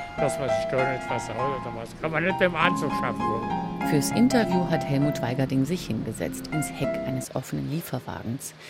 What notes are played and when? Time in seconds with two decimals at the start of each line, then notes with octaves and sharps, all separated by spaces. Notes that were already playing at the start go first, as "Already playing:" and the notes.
Already playing: F5 G#5
0.18 E3 A#3 F4 A#4 E5 G5
0.48 G3 E5 G5
0.78 C4 F4 A#4 F5 G#5
1.08 A#2 G5 A#5
1.39 F3 G#3 E4 G#5 C6
1.69 E3
1.99 A#3 E4 G4 A#4
2.29 C3 G5 A#5
2.59 E3 G#3 C#4 G#5 C6
2.90 G3 G#5 C6
3.20 A#3 F4 G#4 G#5 C6
3.43 G#5
3.50 F3 G5 A#5
3.80 G#3 C#4 F5 G#5
4.11 C3 F5 G#5
4.31 E5 G5
4.41 F3 A#3 F4
4.51 G5 A#5
4.71 C#3 E5 G5
5.01 E3 G3 C4 E5
5.32 E3
5.63 A#3 E4 G#4
5.92 G3
6.23 C4 F4
6.52 E3 F5
6.83 G3 A#3 E4 E5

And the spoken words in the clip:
dass man sich da nicht versaut oder was. Kann man nicht beim Anzug schaffen kommen. Fürs Interview hat Helmut Weigerding sich hingesetzt ins Heck eines offenen Lieferwagens.